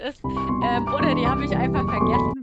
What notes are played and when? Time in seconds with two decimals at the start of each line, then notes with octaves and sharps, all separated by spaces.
0.24 C2 B5
0.37 C#6
0.49 B2 G3 C6
0.62 B5
0.74 G2 A#5
0.87 D6
1.00 E3 G#3 B3 D4 C#6
1.12 C6
1.25 C2 D6
1.50 C3 E3 G3
1.76 F#1 C#6
1.88 D6
1.97 C6
2.01 E2 B2 F#3 A3 C#6
2.13 B5